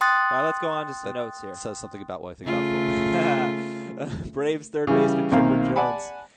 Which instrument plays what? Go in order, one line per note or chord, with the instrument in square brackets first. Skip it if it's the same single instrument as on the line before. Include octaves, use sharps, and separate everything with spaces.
[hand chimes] G5 C6 D#6 F#6 A6
[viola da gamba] C#3 A3 F4
[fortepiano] C#3 E3 G3
B1 C3 D#3 A#3 C4 F5
D5 F#5 G#5 A5 B5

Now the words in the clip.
Uh, let's go on to some That notes here. Says something about what I think about Thornton. Braves third baseman Chipper Jones